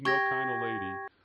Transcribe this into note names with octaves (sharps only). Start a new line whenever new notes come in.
G4 C#6 G#6 A#6